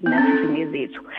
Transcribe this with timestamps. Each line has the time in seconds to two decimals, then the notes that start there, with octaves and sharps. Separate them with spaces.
0.06 B3
0.12 C4
0.18 C#4
0.24 A4
0.30 E4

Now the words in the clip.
nathi singezethu